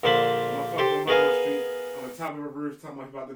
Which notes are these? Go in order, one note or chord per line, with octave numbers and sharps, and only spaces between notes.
A#1 D3 A#3 C5 A5 B5
G4 A4 C5
B3 G#4 A#4 F5 G#5